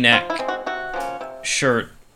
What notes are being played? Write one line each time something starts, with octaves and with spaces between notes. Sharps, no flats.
F3 F4
E4
G#3 C4
F#4
C3 F#4
F3 A#3 C#4
C3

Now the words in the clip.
neck shirt